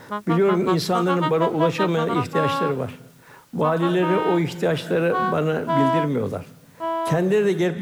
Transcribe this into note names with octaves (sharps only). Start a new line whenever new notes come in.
G#3
A#3
G#3
F#3
A#3
C#4
D#4
E4
E4
D#4
A#3
A#3
B3
C#4
B3
C#4
D#4
F#4
E4
E4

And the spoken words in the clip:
Biliyorum insanların bana ulaşamayan ihtiyaçları var. Valileri o ihtiyaçları bana bildirmiyorlar. Kendileri de gelip